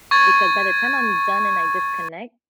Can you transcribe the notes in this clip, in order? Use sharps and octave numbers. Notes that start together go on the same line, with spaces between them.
C#6 G#6 A6